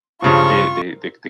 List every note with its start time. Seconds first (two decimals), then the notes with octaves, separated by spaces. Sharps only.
0.22 G2 C#3 F3 F4 C#6